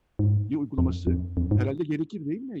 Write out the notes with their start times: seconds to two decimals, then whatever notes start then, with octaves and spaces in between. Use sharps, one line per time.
0.19 G#2
0.78 F2
1.07 F2
1.37 F2
1.51 G#2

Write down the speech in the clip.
uygulaması herhalde gerekir değil mi?